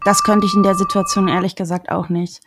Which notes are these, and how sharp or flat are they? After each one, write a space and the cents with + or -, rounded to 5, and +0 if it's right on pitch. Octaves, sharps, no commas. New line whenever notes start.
D6 +5
D6 -15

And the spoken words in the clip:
Das könnte ich in der Situation ehrlich gesagt auch nicht.